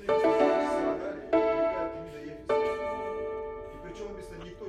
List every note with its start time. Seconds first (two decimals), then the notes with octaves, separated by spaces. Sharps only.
0.09 A4 D5
0.24 E4 A4
0.40 D4 F#4
1.33 E4 A4
2.49 A4 D5